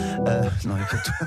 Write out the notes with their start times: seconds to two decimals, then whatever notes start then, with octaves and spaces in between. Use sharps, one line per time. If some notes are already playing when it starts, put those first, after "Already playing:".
Already playing: E2 G3 F#5
0.18 B2 B4